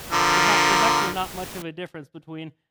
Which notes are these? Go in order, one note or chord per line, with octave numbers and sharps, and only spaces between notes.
D3 F3 A#4